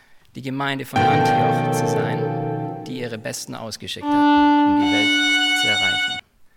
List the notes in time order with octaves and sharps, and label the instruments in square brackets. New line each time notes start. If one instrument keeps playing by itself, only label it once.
[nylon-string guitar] B2 D#3 F3 [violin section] A#3 C#4 A4 [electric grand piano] G5
[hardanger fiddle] D4
F#5